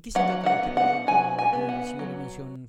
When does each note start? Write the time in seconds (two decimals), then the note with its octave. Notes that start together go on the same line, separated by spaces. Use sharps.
0.15 F#3 F#5
0.46 F#5
0.62 B3
0.77 F#5
1.07 F#3 G#5
1.39 G#5
1.53 B3
1.69 F#5
1.99 F#3